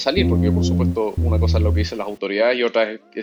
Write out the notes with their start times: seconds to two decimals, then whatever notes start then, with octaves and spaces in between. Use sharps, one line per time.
0.17 E2
0.25 F2
1.17 E2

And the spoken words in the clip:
salir. Porque por supuesto una cosa es lo que dicen las autoridades y otra es que